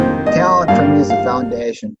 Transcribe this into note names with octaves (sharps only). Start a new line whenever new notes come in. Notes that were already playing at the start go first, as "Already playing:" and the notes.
Already playing: F2 D#3 A#3 C5
D#5
G2 G3 A#3 F5
F5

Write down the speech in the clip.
Talent for me is the foundation.